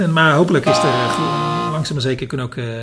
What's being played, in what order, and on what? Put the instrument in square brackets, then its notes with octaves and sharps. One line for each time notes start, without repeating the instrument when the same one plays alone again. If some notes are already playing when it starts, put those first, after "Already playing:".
[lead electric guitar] A#2 D4 [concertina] F4 D#6 [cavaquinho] C#5 G5 G#5 [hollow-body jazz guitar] D#5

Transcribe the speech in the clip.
En, maar hopelijk is er langzaam maar zeker kunnen ook